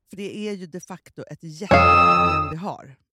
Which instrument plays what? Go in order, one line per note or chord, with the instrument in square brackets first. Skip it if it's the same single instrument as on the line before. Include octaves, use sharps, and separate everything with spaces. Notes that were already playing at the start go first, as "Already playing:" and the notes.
[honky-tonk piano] F2 [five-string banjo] C#5 F5 [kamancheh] D#6 E6